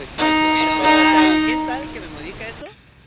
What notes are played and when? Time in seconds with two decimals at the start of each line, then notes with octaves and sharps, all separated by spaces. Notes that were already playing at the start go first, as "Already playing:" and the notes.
0.18 D#4
0.83 D#4
1.15 D#4